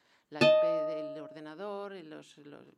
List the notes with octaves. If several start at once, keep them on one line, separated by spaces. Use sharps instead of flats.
D#5 A5